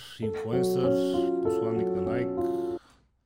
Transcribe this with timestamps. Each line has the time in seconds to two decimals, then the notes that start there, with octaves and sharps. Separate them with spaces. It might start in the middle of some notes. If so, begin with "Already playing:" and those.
0.22 A4
0.53 F#3
0.84 C#4
1.14 F4
1.45 A4
1.76 F#3
2.06 C#4
2.37 F4